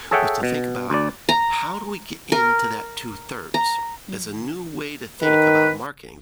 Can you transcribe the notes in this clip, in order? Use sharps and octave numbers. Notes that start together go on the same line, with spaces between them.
G#4 A4 C#5 E5 F#5 G5
B2
D2 D5
A#5
A#4
A#5
D#3 B4